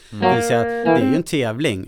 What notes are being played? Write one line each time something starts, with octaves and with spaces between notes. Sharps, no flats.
F#3 A#3
E3 A#3
C4